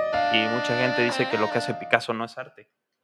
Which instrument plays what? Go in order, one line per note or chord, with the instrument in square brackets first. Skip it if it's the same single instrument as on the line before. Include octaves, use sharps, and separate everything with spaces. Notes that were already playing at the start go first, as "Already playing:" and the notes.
Already playing: [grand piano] D5 D#5
[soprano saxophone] D4 [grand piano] F5
[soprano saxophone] C4
D#4
D4